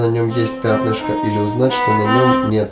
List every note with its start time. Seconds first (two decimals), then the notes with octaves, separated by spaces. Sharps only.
0.29 C4
0.64 C4
0.99 D#4
1.70 B3
2.05 C4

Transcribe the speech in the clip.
на нем есть пятнышко, или узнать, что на нем нет